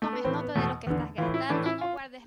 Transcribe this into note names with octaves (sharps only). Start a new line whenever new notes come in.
A3
B3
A2 E3 C4
B3
E2 B2 A3
E2 D3 B3
A2 E3 F4
E4
A2 E3 D4
E4
F4